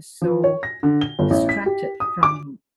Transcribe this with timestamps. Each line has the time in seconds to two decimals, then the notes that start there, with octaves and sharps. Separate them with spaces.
0.22 F3
0.44 C#5
0.63 A#6
0.83 D3
1.01 G7
1.19 G1
1.30 A1
1.49 B6
1.66 G4
2.00 D#6
2.23 D6